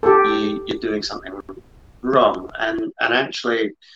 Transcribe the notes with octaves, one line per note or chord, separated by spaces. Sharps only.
G4 A4